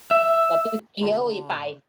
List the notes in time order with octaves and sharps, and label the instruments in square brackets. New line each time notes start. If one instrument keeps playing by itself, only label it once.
[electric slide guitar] E5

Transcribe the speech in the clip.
到底叫一排。